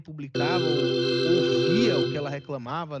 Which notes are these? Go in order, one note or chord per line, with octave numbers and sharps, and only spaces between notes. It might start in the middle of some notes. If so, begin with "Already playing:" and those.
C3 C4 F4 G4 B4